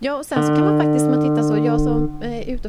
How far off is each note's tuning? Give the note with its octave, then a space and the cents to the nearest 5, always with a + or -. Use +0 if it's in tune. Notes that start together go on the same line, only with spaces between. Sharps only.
D3 +40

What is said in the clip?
Ja, och sen så kan man faktiskt, man tittar så, jag som eh, är ute